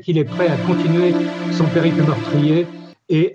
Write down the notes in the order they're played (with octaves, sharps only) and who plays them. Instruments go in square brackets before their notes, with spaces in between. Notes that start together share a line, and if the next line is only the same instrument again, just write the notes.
[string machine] F3 D4 E4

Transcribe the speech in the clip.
qu'il est prêt à continuer son périple meurtrier et